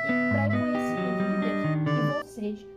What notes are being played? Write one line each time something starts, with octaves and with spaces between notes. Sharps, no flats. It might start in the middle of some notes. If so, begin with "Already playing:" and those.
Already playing: E5
B3
G#2
E5
B3 D#5
G4
F#3
G3
D4
D#3
D3 D5